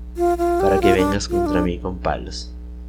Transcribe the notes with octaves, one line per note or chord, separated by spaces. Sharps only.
F4
F4
G4
F4
D4
F4
D4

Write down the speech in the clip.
para que vengas contra mí con palos?